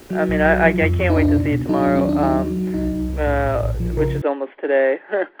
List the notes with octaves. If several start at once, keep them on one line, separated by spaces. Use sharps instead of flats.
F#3
B1
F#3
F3
F2
F2
D#4
C#2 D4
B2
B2
F#3 D#4
D4
D#2
C#4
D#2 D4
F#3 D#4
F#3
F#3
C2 D#4
C2
C2
A2
A#1
A#1
F3
C#3 A#4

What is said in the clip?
I mean I I, I can't wait to see it tomorrow, um uh which is almost today.